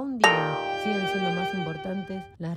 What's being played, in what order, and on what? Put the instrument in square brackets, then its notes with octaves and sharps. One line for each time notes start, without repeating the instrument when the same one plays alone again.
[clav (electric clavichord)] A#2 D#3 [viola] G4 G5 [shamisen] A4 [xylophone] A#6 F7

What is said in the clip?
un día siguen siendo más importantes las